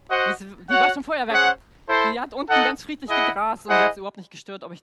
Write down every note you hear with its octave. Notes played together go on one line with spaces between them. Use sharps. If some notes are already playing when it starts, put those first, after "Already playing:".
F#4 C5 D#5 F#5
F#4 C#5 F#5
C#4 G#4 C5 F#5
E4 A4 C5
D#4 A4 D#5 F#5
E4 G#4 D#5 F#5
E4 G#4 C5 D#5 F#5